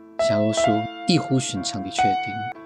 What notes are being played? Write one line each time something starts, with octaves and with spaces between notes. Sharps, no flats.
E5
E5
F5
F#5